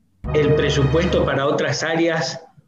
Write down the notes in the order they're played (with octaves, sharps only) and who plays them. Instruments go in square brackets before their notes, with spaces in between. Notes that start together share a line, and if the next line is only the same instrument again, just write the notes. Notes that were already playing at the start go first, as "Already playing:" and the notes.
[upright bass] D2 [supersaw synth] G2 B2 D#5